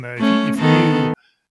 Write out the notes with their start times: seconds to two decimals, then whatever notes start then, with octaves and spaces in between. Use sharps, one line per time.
0.18 A3 C#4
0.58 D#3 B3 A4